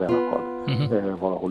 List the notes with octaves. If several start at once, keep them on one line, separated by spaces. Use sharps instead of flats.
B3 F4